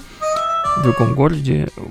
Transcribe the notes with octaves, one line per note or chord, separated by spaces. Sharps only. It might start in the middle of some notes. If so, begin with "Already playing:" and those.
D#5
E5
E5
D5
C#5